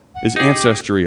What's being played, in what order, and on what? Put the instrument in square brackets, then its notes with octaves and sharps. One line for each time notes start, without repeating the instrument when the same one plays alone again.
[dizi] F#5
[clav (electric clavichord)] D#4 G#4 [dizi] G4